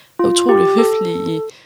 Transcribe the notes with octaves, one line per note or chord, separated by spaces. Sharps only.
F4
G4
A4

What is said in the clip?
er utrolig høflige i